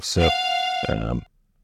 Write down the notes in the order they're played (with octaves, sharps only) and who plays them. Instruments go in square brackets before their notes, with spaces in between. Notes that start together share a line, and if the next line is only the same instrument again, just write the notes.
[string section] F5 [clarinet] F#5